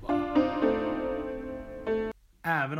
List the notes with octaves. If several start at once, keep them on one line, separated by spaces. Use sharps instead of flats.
D4 F4
C4 D#4
A3 C4
A3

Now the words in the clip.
bara. Även